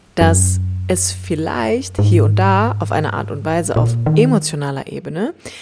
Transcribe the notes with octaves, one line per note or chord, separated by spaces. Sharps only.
F#2
G#2
A#2
D#3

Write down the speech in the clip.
dass es vielleicht hier und da auf eine Art und Weise auf emotionaler Ebene